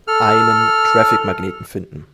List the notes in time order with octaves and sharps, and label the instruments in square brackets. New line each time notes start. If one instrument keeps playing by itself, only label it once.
[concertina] A4 F6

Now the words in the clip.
einen Traffic-Magneten finden.